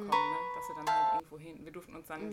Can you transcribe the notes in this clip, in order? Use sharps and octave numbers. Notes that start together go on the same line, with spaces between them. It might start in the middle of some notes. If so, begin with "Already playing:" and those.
B4 A#5 C#6
C5 E5 F5 A5